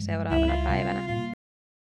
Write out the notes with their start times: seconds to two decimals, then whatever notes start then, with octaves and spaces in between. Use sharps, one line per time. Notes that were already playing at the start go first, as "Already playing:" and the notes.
Already playing: G2 F3 G#3
0.29 C#2 C#3 G3 E4
0.49 F4
0.68 C3 G3 C4 F4
1.07 A#2 G3 F4